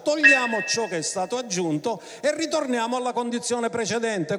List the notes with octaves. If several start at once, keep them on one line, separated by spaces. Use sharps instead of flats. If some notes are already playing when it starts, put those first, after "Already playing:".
G#6 A#6 E7